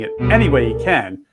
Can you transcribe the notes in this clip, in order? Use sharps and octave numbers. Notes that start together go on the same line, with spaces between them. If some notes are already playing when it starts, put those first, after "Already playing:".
Already playing: A4
C#2 B2 G3
G#4
A4
A#4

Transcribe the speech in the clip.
it any way he can,